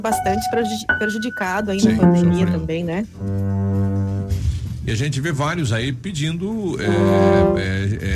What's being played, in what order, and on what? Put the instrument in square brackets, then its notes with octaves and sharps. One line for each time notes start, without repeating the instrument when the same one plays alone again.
[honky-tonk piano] F#5
F#6
A2
F3
[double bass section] G2
[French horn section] F3 G3 F4